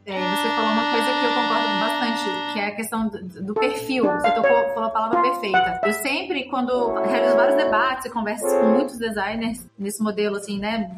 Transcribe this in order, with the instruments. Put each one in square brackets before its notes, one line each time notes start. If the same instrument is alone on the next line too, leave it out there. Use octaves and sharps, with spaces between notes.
[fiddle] D4 A#5
[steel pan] A4
D4
F5
C#5
F4
F#5
E5
[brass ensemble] A3 C#4 E4 F#4 C#5
C4 F4 G#4 A4 C5 C#5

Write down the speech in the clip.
É, e você falou uma coisa que eu concordo bastante, que é a questão do, do perfil. Você tocou, falou a palavra perfeita. Eu sempre, quando realizo vários debates e converso com muitos designers nesse modelo, assim, né?